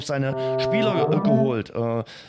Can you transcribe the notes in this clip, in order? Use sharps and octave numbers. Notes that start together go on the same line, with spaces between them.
C3
C3
D3
D#3
G3
A3
A3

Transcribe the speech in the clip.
seine Spieler äh, geholt, äh,